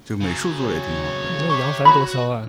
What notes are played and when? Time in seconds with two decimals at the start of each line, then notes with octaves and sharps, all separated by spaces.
0.21 C#3 F#3
0.60 C#5
1.49 G4 E5 C#6
1.85 F#4 B5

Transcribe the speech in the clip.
就美术做的也挺好的，那杨凡多骚啊！